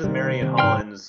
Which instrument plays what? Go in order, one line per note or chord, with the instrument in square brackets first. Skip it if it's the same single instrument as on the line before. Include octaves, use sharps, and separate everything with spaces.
[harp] C3 A#3 [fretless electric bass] D#3 G3
[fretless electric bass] C3 [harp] D#3 G3 A#3
[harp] G#2 B4 [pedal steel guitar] G5 C6 F6